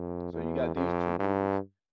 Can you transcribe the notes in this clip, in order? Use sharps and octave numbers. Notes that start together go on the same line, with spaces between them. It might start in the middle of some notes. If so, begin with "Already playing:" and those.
Already playing: F2
E2
F2
G2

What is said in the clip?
So you got these two movies.